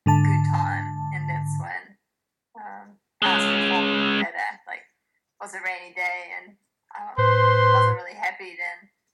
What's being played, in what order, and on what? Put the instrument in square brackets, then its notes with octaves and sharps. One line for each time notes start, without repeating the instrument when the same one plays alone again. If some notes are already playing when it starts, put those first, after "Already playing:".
[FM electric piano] G#2 D3 A5
[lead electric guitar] G#3 C#4
[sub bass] A2 [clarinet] B4 [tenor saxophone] C5 [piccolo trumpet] C6